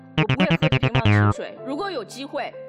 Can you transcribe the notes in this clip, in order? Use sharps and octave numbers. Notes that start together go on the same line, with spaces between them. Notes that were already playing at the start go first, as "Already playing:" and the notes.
D#3
C3
F#3
E3
D#3
C3
C3
C3
G#2